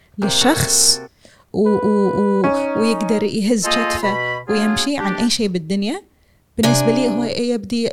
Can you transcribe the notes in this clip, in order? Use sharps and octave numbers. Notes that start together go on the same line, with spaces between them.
C3 A#3
F#4 A4
B4
C#4 D#4
G#3 A#3 F4 A4 C5 D#5
B2 B5
F#3 A#3 D4 F4 G#4
D4 G4
C3 D4 G#5